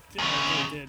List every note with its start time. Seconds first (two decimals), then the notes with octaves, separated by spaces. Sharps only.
0.18 E2 C#3